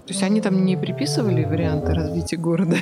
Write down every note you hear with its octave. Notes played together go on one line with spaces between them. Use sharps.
G3
F3
E3
D3
C3
D3
B2
G2
F2
E2
G2
F2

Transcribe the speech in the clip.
То есть они там не приписывали варианты развития города?